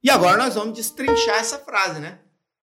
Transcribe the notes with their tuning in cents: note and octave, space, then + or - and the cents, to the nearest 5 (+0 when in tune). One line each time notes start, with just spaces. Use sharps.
D4 +30
A#4 -25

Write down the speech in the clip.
E agora nós vamos destrinchar essa frase, né?